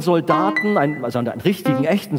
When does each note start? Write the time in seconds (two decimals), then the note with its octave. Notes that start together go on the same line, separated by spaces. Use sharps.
0.30 D#4 C6
0.56 B6
1.65 C4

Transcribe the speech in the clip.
Soldaten, also einen richtigen, echten